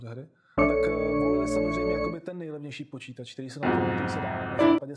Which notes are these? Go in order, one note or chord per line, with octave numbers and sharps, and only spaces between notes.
A#1 A3 D4 C#5 D5 C#7
B1 F2 G#2
D4 E4 D5